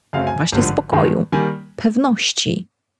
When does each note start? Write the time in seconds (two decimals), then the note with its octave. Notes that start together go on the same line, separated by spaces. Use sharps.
0.13 F#2 C#3 F#3 A3 C4 F5
0.27 G#5
0.52 G#1 G2 D3 F3
0.92 G2 D#3 G#3 B3
1.32 D#3 G3 A#3 G#5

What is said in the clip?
właśnie spokoju, pewności.